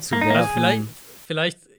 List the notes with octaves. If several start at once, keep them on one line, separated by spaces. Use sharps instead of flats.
A#3
D#4
A#3
G#4